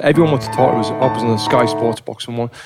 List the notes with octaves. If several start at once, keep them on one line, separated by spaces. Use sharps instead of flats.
A2
A5
A3 D#4 F#5
A2 A5
A3 D#4 A#5